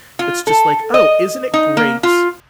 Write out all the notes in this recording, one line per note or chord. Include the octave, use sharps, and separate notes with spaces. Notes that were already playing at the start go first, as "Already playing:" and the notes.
F4
A4
D#5
D#4
A#3
F4